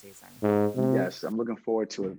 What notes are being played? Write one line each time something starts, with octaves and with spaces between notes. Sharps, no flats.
G#2
C3